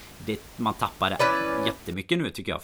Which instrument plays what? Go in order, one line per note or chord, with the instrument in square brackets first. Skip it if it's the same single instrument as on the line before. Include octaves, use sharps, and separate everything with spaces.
[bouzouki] E3 C#4 B4 D5